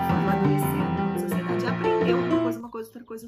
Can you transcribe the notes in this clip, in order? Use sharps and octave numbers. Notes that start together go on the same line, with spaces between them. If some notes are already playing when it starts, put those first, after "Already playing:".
Already playing: F1 G4
E2
G3
D3
F1
E2
G3
F3
A#1
A#2
A#1
F3 A4
A#1
F4
A#2
E4